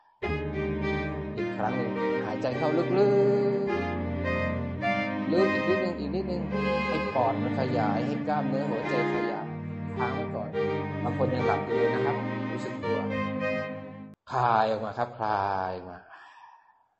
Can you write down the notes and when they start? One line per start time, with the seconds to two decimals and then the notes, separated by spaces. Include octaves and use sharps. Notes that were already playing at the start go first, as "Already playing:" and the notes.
0.23 D#2 D3 G#3 D#4 F4 G#4
0.52 G4
0.81 G4
1.37 A#2 G3 C4 D#4 F4
1.67 G4
1.95 G4 A#4
2.52 C3 D#3 A#3 D4 G4
3.66 F2 C3 G3 A#3 D4 F4 G#4
4.23 C5 D#5
4.81 G#2 G3 C4 D#4 D5 F5
5.38 C5 D#5
5.96 D2 D3 G3 A#3
6.52 G#4 C5
7.10 G#2 D#3 A#3 D4
8.25 D3 G#3 D#4
8.82 F4 G#4
9.39 G2 D#3 A#3
9.97 G4
10.53 G2 D3 G#3 D#4 G4 A#4
11.39 G4 A#4
11.68 A#2 G#3 C4 D#4 G4 A#4
12.82 G#2 D#3 G#3 C4 A#4 D5
13.11 C5 D#5
13.40 C5 D#5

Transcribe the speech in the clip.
อีกครั้งหนึ่งหายใจเข้าลึกๆลึกอีกนิดหนึ่งอีกนิดหนึ่งให้ปอดมันขยาย ให้กล้ามเนื้อหัวใจขยายค้างไว้ก่อนบางคนยังหลับอยู่เลยนะครับรู้สึกตัวคลายออกมาครับ คลายมา